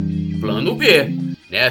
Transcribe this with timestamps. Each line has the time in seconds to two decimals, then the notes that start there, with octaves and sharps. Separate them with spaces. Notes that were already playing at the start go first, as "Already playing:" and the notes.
Already playing: F2 E3 G3 D4
0.43 D3 A3 E4
1.06 D3 F3 C4